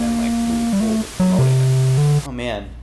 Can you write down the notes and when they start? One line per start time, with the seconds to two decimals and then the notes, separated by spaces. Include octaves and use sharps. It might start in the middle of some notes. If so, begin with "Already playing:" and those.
Already playing: A#3
0.73 G3
0.80 A3
1.20 F#3
1.39 C3
1.98 D3